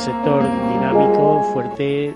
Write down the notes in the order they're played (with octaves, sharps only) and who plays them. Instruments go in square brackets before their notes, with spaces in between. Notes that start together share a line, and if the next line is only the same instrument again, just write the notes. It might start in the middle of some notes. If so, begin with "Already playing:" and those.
Already playing: [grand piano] A#3 C4
C4
A#3
G3
G3
[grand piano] G#3 [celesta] F4 G#4 D#5 G#5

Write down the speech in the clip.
sector dinámico, fuerte,